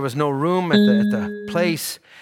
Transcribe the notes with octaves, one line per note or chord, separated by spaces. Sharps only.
G#3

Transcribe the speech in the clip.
was no room at the, at the place.